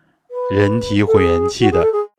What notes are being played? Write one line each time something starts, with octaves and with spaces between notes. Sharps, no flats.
B4
A4
G#4
F#4
G#4
A4
G#4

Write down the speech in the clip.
人体混元气的